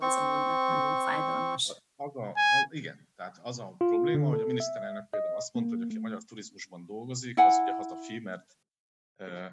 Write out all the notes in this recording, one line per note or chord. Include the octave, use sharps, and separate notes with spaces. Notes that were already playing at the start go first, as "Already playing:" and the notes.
C4 C#6
G#5
F4
D3
A4
E5
D#5
A#3
A3
E4 F#5 G#5